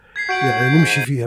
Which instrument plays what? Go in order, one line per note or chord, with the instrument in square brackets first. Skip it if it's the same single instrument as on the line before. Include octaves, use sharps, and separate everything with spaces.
[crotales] G#6 B6 C7
[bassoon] F#4 [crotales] G6 D7 F#7
[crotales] G6
[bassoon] G#2
[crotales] D#7 F#7